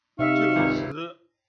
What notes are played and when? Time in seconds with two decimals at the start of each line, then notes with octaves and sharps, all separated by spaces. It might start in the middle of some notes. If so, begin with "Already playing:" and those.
0.19 C3 D#4 E5 F5 C#6
0.56 G#1 C#2